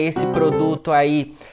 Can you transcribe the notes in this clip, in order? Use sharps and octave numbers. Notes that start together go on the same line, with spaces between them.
C3 G3 C4 F#4
G4
A4